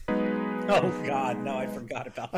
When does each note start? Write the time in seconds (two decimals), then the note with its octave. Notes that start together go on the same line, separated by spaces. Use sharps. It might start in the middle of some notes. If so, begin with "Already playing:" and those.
0.08 F#3 G#3 B3 D#4 G#4 B4